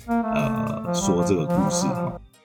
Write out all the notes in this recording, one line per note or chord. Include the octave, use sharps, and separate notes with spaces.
A#3
A3
F3
G3
F3
F3
G3
F3
G3
F3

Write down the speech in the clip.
呃说这个故事哈。